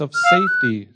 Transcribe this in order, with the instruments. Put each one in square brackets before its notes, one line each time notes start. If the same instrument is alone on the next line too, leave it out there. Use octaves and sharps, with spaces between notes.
[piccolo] F6
[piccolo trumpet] F5 [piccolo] E6
[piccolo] F#6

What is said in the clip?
of safety